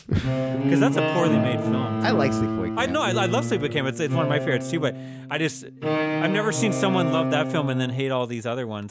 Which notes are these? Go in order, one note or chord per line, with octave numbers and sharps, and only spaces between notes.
C3
C#3
D#3
A2
A2
A#2
C3
D#3
C3